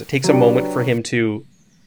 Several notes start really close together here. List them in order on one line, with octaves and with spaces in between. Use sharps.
F#3 D4 G4 B4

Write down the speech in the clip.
It takes a moment for him to